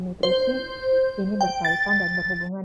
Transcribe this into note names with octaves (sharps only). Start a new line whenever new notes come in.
C5
G5
A6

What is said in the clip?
nutrisi ini berkaitan dan berhubungan